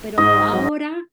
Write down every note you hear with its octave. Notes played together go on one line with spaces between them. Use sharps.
G#2 D#5
F#3